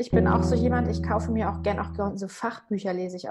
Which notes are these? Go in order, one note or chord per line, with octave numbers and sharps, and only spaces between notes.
E2 F#3